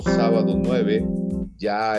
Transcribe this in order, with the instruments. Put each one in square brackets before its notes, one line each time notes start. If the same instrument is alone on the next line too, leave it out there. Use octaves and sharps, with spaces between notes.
[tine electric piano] F3 G3 C4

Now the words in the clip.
sábado 9, ya